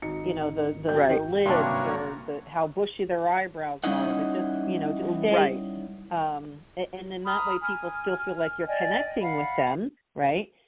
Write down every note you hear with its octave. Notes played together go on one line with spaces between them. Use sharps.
G#1 D#4 F#4 C#7
F#4 G5 G6
G2 C3 F#3 A#3 C#4 D4 A5 C6
G3 C#4 D#4 E4 D#5 F#5
A#5 B5 D#6 F6
G#5 F6
D5 D#5 G5 G#5
F5 F#5 B5